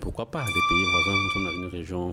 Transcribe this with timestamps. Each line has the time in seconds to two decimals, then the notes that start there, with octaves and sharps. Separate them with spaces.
0.45 D6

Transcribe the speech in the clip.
pourquoi pas des pays voisins Nous sommes dans une région